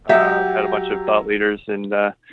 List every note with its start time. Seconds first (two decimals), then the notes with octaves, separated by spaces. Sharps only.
0.09 F#3 G4 E5 F#5 E6 G6